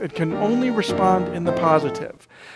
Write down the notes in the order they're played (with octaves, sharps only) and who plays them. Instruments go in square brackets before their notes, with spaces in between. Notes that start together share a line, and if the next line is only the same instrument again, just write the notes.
[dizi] A4
[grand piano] D#3 G3 A#3 D4 [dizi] A#4
[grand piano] F2 C3 D#3 A#3 D4
[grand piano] A2 F3 A3 C4 D#4 [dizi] C5
[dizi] A#4
A4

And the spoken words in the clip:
It can only respond in the positive.